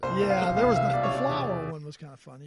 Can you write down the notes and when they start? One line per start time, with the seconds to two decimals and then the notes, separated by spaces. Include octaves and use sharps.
0.03 C2 C5
0.22 C2
0.30 F5
0.40 C2
0.57 C2 F5
0.75 C2 E5
0.93 B2 D5
1.03 C#5
1.11 C3 D5
1.29 E2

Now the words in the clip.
Then. yeah, there was the the flower one was kind of funny.